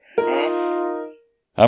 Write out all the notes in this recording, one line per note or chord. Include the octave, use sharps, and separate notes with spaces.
D#4 F4 A#4